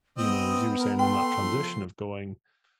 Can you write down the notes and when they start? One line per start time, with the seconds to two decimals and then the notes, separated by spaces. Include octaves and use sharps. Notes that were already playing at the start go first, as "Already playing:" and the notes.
0.18 B3 C4 D#5
0.80 A#4
0.99 A3 G5 C6
1.40 F3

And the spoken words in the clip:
You know, and as you were saying in that transition of going,